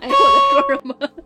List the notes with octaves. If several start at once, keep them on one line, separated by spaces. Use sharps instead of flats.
C#5